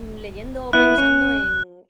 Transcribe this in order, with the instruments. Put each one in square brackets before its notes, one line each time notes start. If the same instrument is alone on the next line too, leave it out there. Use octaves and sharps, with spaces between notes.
[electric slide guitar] B3 E4 [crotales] F#6
[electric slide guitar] C#4